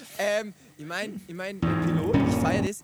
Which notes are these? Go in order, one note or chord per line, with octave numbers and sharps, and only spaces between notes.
E2 G#2
D#1 G2 D#3 C#4